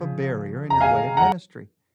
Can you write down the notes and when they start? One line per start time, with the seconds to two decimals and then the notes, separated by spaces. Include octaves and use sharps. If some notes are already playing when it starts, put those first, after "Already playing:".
Already playing: C#3 F3
0.70 A#5
0.81 F5 G#5
1.17 F#5 A#5